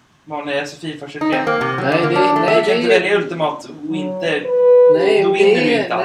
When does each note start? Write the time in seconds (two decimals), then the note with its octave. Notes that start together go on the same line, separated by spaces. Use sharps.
1.21 D#4
1.32 C4
1.47 A#3
1.61 C3
1.78 F#3
1.92 D3
2.03 A#3
2.16 D4
2.36 A3
2.48 E5
3.90 F#3
4.44 B4
4.95 G4
5.40 F3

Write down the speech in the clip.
Vanliga, alltså Fifa 23. Nej, det, nej, du kan det inte välja Ultimat och inte... Nej, Då vinner det du inte alls.